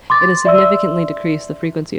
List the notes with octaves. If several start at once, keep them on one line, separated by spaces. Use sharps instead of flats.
C6 D6 A6
D5 E5 C6 E6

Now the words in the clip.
it has significantly decreased the frequency